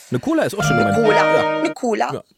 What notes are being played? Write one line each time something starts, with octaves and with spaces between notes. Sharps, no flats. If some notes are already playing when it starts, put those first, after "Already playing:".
D#3 G#3 D5 F5
D#4 A#4